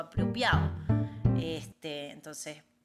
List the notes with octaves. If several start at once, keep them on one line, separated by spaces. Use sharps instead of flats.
A2 G3 A#3
F2 D#3 G3
A2 A3 D4
A#2 G3 C4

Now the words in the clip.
apropiado. Este, entonces,